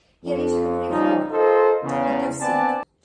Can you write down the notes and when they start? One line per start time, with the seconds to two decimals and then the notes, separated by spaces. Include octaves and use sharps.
0.24 F2
0.89 C#3 F3 G3 D#4
1.31 F4 A4 A#4 C5 D#5
1.83 E2 C#3
2.40 B3 C4 D4 D5 G#5 A5